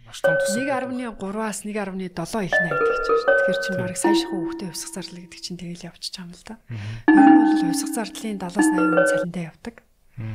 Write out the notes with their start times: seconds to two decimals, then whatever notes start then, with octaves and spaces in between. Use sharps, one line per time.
0.24 C#5
2.53 D#5
2.71 B4
2.81 A#4
2.90 B4
3.09 A#4
3.28 C#5
4.04 E4
7.08 D#4
7.17 C#4
7.27 D#4
8.59 D#4
8.78 B4
8.93 B4
8.97 C#5